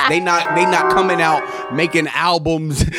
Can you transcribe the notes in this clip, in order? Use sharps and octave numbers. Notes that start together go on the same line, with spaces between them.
G#5
F3 D#4 A#4 E5
F#4 G4 C6
C#5 D#5